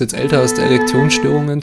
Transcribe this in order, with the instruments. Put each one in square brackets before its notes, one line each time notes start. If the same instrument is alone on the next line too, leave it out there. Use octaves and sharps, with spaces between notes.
[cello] B3 A4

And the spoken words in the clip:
jetzt älter, hast Erektionsstörungen